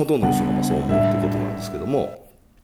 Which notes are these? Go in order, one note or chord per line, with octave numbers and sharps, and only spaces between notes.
C#3 G3 B3 D4 F#5
A2 G3 D4 E5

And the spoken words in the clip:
ほとんどの人がまあそう思うっていうことなんですけども。